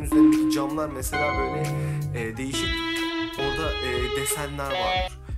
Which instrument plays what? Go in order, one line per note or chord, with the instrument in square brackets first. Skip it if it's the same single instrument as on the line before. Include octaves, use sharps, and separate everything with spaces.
[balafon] D#4
[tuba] C2 [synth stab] F#5 C6 C#7
[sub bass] D3
[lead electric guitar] E4
G#4
C#5 F#5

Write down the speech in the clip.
üzerindeki camlar mesela böyle e, değişik orada e, desenler vardır.